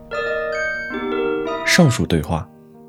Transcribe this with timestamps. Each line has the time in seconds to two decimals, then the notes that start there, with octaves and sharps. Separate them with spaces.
0.11 A#4 D5 D#6
0.27 D#5
0.52 G6 C#7
0.90 B3 D#4 G4
1.12 A#4
1.45 E4 E5 D#6